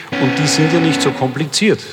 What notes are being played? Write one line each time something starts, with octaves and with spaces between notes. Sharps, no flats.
B3 C#4